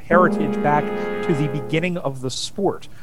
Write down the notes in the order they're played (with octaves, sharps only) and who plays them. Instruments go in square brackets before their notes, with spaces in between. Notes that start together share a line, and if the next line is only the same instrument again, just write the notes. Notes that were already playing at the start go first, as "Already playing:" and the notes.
[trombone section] F2 G#4 [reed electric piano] G3 A#3 [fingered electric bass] G#3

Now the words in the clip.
heritage back to the beginning of the sport